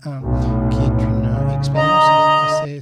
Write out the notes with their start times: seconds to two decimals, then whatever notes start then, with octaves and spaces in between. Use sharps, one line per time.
0.22 B1 A2
1.34 C#3
1.76 D3 D#5 A#5